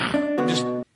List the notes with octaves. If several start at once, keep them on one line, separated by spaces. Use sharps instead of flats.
D4
D3 B3 F#4
B2